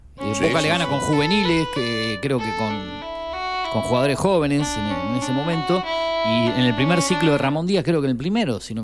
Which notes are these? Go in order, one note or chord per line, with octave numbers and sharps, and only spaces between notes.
C#4
B4
A4
B4
D5
A4
D4
E4
F#4
E4
D4
C#4
D4
F#4
E4
D4
C#4
D4